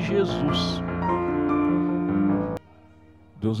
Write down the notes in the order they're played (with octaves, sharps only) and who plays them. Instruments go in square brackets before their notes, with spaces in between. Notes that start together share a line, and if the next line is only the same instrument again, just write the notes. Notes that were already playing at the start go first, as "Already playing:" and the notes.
Already playing: [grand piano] A#1 A3
F3
A#1
F2 D6
F2
F2
A#5
F3 C6
D3
D3 D6
F3
F3
G2
A1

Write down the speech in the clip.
Jesus, dos